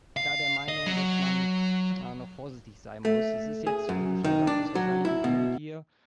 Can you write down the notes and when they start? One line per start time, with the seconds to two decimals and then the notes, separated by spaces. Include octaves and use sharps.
0.17 F5
0.68 D#5
0.87 F#3
3.05 A3
3.67 G#4
3.89 F#2
4.24 D#3
4.47 D4
4.75 F#3
5.05 E4
5.24 B2